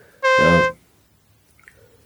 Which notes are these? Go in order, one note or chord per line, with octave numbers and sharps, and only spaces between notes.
C5